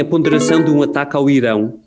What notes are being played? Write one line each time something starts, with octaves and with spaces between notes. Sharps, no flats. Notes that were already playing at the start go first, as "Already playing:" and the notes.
G#4
B3
B4
E4
F4